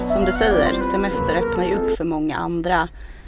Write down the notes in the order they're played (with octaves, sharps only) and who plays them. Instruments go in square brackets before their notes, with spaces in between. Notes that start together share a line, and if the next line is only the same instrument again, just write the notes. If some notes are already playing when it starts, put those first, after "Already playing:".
Already playing: [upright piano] B2 F#3 B3 D4 F#4
[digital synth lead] E5
F5
F#5
[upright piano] E3 G3 C4 F4 [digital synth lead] D5
[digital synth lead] C5
B4
[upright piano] C#3 F#3 A#3
[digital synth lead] A#4
A4
[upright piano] F3 G#3 C4 F4 G#4